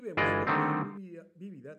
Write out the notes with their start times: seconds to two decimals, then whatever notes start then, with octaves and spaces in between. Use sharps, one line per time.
0.17 G1 E3 G#3 F4 D5 D#5
0.47 D3 D#3 A3 C4